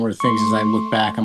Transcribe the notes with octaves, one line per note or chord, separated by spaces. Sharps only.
A3 C6 C#6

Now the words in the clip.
were things. As I look back, I'm